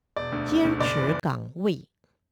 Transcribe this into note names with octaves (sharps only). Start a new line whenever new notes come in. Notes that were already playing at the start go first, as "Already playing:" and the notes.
E1 D5
D2 D3
E1
D2 D3
F#1 D5
E3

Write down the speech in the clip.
kiên trì cảng vị.